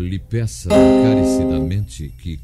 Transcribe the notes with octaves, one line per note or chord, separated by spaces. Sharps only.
C3 G#3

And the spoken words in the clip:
lhe peça encarecidamente que